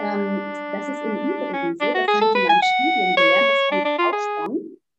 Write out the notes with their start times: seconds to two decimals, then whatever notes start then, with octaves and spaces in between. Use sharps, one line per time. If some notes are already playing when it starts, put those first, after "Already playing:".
Already playing: D4
1.53 C#4
1.80 D4
1.94 F#4
2.08 G#4
2.21 A4
2.35 B4
2.49 G#5
2.62 F#5
3.17 C#5
3.72 D4
3.85 D4
3.98 F4
4.12 G#4